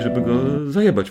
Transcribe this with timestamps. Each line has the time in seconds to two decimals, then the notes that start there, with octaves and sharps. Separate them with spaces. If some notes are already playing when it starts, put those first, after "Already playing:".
Already playing: B2 D5 E5
0.18 F2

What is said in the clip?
żeby go zajebać